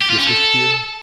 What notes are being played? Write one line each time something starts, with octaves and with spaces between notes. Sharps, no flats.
G4
F4
C#4
A4